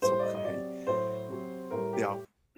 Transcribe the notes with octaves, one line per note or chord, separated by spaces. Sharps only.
A2 G3 C5
D5
D#5
D#5
C3 F#3 D5
A2 F#3 C5
C3 F#3
A2 G3 A#4
G4